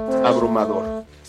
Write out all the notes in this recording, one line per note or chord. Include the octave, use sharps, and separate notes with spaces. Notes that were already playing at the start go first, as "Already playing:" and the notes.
Already playing: A3
C4